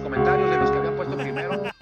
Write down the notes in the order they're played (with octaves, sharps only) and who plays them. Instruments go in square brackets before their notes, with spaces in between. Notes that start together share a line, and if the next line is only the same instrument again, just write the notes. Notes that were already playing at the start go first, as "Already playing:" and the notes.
Already playing: [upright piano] C#2
[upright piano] C#2 [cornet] F#4
[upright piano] C#2
C#3
G3